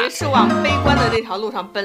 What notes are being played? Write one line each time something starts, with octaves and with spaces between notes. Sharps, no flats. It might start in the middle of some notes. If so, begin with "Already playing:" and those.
G#2
G#3 A#3 D4 F4
D#5 D#6 G6
F#2 F5 C#6
D#2 A#2 C#3 C4 F6
F5 B5 D6 D#6 F6 G6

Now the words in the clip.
肯定是往悲观的那条路上奔。